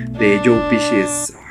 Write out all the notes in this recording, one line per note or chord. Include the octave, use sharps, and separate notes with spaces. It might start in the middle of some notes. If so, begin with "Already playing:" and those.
Already playing: B1 B2 A3
D4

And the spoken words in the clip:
de Joe Pesci es,